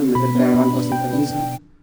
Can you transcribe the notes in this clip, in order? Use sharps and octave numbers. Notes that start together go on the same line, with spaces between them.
B2 B5
B3 D4
B2
B3 D4
B2 G5
B3 D4
B2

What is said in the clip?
en meterte a bancos sin permisos,